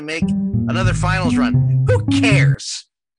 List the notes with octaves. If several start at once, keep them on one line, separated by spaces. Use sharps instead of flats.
G3
A#2
G#1
B3
C3
G#2
C#4
C#3